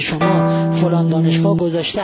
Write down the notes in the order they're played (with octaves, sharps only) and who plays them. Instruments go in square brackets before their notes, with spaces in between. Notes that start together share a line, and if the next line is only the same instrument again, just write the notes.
[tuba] E3 [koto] G3 B3 G4